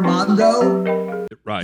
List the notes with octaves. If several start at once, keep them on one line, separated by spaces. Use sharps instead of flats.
C4 D#4 B4 G5 C6 C#6
F#4
D5 F#5 B5
F#3 C4 G4 B4
A#4 D#5 G5 B5
G#4 F5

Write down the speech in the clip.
Mondo, right?